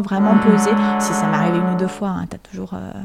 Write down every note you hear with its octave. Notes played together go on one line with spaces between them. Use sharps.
D3 F#3 G#3